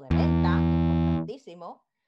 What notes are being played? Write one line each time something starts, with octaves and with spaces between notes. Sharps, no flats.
E2